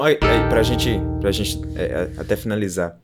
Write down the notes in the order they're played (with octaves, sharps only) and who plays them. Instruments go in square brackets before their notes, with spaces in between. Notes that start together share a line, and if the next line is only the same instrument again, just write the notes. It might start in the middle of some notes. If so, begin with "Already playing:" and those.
[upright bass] A#1 D#2 [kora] D#3 G4 A4